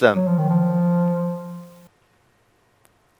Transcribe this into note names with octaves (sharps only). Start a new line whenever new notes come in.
F#3
F3
D#3
F3